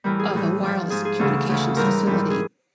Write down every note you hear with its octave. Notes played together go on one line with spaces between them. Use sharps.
A2 E3 G3 A#4
G#4
A2 E3 G3
G#2 F3
G#2 F3 G#4
G#4
D2 C#3 E3 A4
D2 C#3 E3
G#2 E3 G3 A#4
G#2 E3 G3
G#4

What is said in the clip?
of a wireless communications facility.